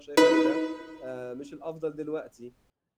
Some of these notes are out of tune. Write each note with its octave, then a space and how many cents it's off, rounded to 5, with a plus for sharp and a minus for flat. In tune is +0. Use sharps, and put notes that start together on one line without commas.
D#4 +25 B4 +0